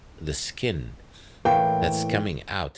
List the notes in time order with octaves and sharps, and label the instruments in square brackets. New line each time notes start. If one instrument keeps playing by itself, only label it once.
[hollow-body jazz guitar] A2 E3 A#3 [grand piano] G5